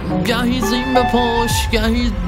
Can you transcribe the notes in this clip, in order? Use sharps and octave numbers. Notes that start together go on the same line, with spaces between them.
D#3 F#3
G4 A5 D6
F#5